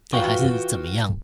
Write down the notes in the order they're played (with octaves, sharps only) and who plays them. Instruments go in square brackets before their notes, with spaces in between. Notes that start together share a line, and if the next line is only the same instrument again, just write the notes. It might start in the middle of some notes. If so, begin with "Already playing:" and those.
[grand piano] E3 F4 F#4 G5 C#6 G7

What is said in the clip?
对，还是怎么样？